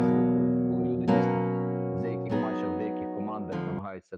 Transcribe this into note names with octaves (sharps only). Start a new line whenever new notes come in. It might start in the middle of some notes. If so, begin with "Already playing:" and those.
Already playing: E2 B2 F#3 A#3
B2 F#3 A#3 C#4
F#3 B3 D#4 G#4
F2 D3 F3